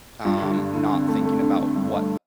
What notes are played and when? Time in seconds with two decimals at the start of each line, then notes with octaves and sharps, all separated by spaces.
0.24 G2 F4
0.42 D3 G4
0.51 F4
0.58 G2 G4
0.75 D3 E4
0.92 D3 C4
1.08 A3
1.25 A3
1.42 D3
1.59 D3
1.76 G2
1.93 A3